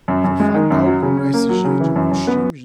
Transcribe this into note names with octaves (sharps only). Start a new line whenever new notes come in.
F#2
F#2
G#3
D#3
F#2
F#3
C#3
C#4
A#3
F#3
C#3
E3
F#2
F#2
B3